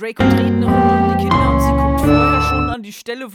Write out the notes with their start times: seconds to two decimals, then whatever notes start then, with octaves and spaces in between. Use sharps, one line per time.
0.20 G2 F#3 A#3 C4
0.68 F2 G#3 B3 G4
1.31 C#2 A#2 E3 C#4 C6
2.03 D2 G#2 D3 D4 D5 E6